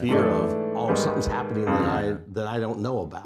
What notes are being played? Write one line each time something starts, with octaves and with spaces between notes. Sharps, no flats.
G#2 E3 A3 D4
G#2 D#3 G3 B3
F2 C#3 F3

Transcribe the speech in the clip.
fear FOMO. of oh something's happening that I that I don't know about.